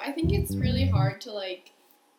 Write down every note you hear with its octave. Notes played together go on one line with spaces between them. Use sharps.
B1 E2
G2
C2 F#2 F#3 A#3
F#2
B2 D3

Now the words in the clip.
I think it's really hard to like,